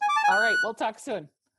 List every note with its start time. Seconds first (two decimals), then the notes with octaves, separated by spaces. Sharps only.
0.02 G#5
0.09 D6
0.16 A5
0.24 G#5
0.31 F#6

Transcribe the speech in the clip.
Too. All right, we'll talk soon.